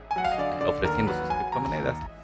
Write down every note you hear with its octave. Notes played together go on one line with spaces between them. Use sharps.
G#5
F#3 F#5
F5
D#5
D3 D5
D3 D5
D#2 A#4
F#3 B4
F#3 G#5
D#2 A#5
D#2